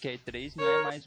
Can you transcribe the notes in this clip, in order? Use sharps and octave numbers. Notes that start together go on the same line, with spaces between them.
A#4 C#5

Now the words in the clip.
que a E3 não é mais